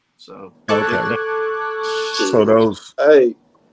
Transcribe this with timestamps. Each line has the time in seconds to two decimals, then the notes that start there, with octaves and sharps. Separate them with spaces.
0.68 A4 A5 C#6 D6 F#6 G#6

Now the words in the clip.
So Okay. So those Hey,